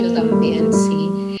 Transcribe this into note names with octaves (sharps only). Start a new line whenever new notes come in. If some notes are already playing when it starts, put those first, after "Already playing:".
Already playing: A#3
A3
G3
G3
A3
G3